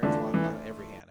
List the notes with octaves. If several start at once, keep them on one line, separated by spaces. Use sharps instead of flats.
D3 E3 A3 D4 F4
E3